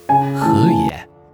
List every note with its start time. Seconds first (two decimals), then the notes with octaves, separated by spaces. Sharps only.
0.09 C#3 G#5
0.41 E3 A3 A5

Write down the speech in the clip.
何也？”